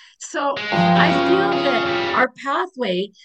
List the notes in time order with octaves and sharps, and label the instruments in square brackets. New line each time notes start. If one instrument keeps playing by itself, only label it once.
[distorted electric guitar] G#3
[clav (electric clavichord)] G2 [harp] F3
[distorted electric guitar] C#3 [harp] G4
[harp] C#4 F4
[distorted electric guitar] C#4 G#4 [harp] F5
[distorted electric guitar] F2 G3 [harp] E6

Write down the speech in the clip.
So I feel that our pathway